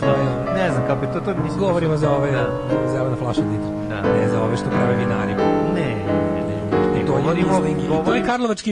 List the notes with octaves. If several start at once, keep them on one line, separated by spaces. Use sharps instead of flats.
C2 B2 G#3 C#4 C#5 D#5
D5 E5
C2 B2 G#3 C#4
F1 D#2 D3
F1 D#2 D3 C#5 D#5
B4 C#5
G#2 D#3 G#3 A#4 C5
G#2 D#3 G#3
G#1 G2 D3 G3 B3 A4 B4
G#1 G2 D3 G3 B3
G2 E3 G#3 G4 A4
G2 E3 G#3
D#2 D3 F#3 A#3 F#4 G#4
D#2 D3 F#3 A#3
D#3 E4 F#4